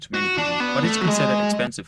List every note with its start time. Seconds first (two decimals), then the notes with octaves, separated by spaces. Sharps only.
0.14 F#4
0.38 D4
0.60 B3
0.84 A3
1.01 F#3
1.07 G#3